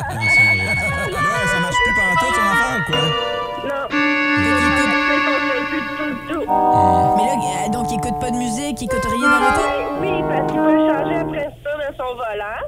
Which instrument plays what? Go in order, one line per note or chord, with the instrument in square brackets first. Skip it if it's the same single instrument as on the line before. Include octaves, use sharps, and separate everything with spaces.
[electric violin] C#7
[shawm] C#5
D5
B4
B5
E5
D5
A#4
[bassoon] A#3 [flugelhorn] B4 [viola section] D5 [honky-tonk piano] F7
[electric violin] D4 C#5
[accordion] G3 B3 D#4
D3
[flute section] C5
D4 C6 F6
G#4 G5
E5 C#6
[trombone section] C2 D#3 F3 G#3 F#4
D#4
A#1 D#2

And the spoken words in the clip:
Là, ça marche plus pendant tout son affaire, ou quoi? Non. Fait qu'il L'écran écoute- tactile fonctionne plus du tout, du tout. Mais là, euh, donc, il écoute pas de musique, il écoute rien dans l'auto? Ben oui, parce qu'il peut le changer après ça dans son volant.